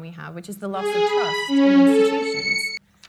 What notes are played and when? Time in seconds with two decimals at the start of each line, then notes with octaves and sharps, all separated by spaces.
0.73 G#4
1.05 B5
1.47 C#4
1.83 A4
2.14 C#7